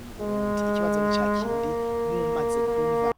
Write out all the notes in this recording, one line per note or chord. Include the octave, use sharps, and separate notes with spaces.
G#3
A#3
A#3